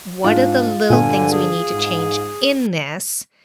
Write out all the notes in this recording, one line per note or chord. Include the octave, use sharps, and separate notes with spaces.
G#2 D4 F4
G2 A#2 D3 B3 G#5
G#4
G#2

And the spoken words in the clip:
What are the little things we need to change in this?